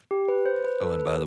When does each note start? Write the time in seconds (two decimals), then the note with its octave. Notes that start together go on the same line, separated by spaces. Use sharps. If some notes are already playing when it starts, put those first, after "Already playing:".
0.11 G4
0.28 B4
0.46 C5
0.64 B4
0.82 A4
0.99 B4